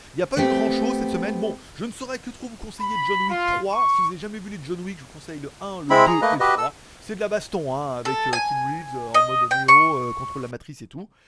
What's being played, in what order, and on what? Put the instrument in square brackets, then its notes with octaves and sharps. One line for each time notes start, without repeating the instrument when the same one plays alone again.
[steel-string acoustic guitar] A3 B3 C4 G4
[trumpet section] B5
F4
C#6
[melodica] G#3 C4 E4 B5
G#4 A#5
A3 A#3 B4 D#5
F#4 G4 B4 D#5
A4 E6
[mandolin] A4
G#5
D#5
G5
C#6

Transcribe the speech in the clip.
Il n'y a pas eu grand chose cette semaine. Bon, je ne saurais que trop vous conseiller John Wick 3. Si vous n'avez jamais vu les John Wick, je vous conseille le 1, le 2 et le 3. C'est de la baston, hein, avec euh, Kim Reeves euh, en mode Néo, euh, contrôle la matrice et tout.